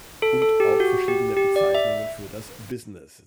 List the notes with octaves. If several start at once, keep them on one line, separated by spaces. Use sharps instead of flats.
A4
A4
G4
F#4
G4
G4
D5
E5